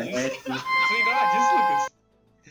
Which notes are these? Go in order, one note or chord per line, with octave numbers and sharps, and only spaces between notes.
C6 C7
C5 G#5